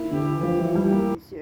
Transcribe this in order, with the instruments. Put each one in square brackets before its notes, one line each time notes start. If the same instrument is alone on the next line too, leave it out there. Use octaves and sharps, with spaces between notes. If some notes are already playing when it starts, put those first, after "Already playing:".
Already playing: [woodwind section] E4
[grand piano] D3 [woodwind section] G4
[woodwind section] E3
[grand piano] F3
[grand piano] F3 [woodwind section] E4
[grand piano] G3
[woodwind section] G4
[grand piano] A#3